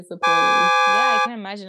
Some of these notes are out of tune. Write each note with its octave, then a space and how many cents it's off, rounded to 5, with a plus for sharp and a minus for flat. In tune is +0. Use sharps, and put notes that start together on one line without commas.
C5 -35 G#5 +0 D6 +0